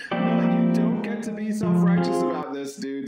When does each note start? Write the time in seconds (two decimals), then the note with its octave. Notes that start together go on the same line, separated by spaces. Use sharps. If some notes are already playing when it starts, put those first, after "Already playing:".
0.11 F3 A#3 C4 E4 G4 D5
0.91 G#3
1.63 F3
1.97 C4 F4 G#4